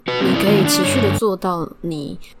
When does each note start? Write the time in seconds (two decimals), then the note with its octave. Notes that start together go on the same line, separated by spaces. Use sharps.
0.08 F#4 B4
0.20 F#3 G3 A3 A#3 C4
0.34 E4 D5
0.46 D#3 G#3 E4 F4
0.65 D4
0.84 G2 D3 C#5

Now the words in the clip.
你可以持续的做到，你